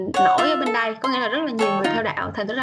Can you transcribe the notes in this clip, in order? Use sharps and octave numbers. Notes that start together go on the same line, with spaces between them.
C#5 F#5
F4 E5
A4
C6
A4 C#5 G5
D#4 F4